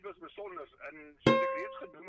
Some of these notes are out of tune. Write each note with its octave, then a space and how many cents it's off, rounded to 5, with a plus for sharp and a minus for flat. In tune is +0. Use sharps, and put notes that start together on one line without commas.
C5 +35